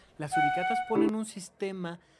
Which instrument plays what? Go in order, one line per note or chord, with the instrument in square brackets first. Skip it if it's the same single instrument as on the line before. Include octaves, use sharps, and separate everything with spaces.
[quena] F#5
[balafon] D4 E4 G4